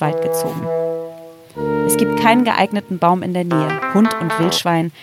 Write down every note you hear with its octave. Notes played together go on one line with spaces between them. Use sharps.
E3
D2 D3 A#4
C3
G4
C4
A3
A3
E2